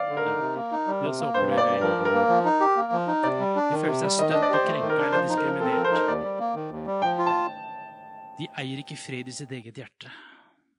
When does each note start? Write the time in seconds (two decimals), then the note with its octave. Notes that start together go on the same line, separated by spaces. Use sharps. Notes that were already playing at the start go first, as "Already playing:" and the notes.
Already playing: D5 F5
0.09 D3
0.17 A#4
0.24 D#4
0.40 C3
0.56 A#3
0.72 D#4
0.87 G3
1.03 C3
1.19 A#3
1.34 G2 C5
1.50 A#3
1.58 D5
1.66 G2
1.81 F3 A#4
1.98 G2
2.05 A#4
2.14 A#3
2.29 F3
2.45 D#4
2.60 G4
2.77 A#3
2.92 F3
3.07 D#4
3.24 C3 D5
3.39 G3
3.56 D4
3.71 D#3
3.86 C3
4.02 G3
4.19 D#3 D#5
4.31 D#5
4.34 D4
4.42 D5
4.50 G4 C5
4.66 A3
4.81 D#3
4.90 A#4
4.97 D4
5.12 F3 C5
5.29 D#4
5.37 A#4
5.44 F3
5.60 C4 A4
5.72 A#4
5.76 F3
5.84 C5
5.92 D#4 A#4
6.08 D#2 D5
6.23 G3
6.39 A#3
6.55 D#3
6.71 D#2
6.86 G3
7.02 F3 G5
7.18 F4
7.26 A5